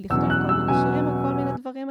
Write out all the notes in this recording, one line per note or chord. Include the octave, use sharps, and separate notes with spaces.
E2 B2 F#3 C#4 E6
F#6
E6
B2 F#3 C#4 G#5